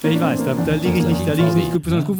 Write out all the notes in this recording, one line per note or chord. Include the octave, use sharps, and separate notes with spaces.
A2 A#3
D4
C4
E3
A#3
E2 D4
E2 A#3
A#3
E2
E3 F4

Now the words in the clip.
Ich weiß, da, da liege ich nicht, da liege ich nicht gut, besonders ja, gut,